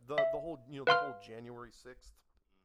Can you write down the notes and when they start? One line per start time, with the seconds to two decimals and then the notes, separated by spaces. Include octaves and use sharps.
0.18 E5
0.87 B4 F5 C6 F6